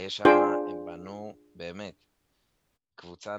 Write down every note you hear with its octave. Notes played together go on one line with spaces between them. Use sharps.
D4 F4 G#4 C5 G5